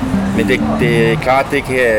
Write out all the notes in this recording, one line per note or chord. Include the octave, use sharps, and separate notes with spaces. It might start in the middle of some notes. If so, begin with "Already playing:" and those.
Already playing: C4
G3
D4
A3
D#3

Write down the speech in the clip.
Men det, det er klart, det kan